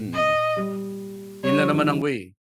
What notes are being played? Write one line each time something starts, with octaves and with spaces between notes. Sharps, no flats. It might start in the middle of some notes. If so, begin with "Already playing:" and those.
Already playing: A#2
D#5
G3
G3 C#5
F3
D#3